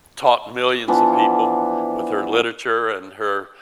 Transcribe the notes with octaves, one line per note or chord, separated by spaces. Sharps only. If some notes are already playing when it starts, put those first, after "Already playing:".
E3 F3 B3 D4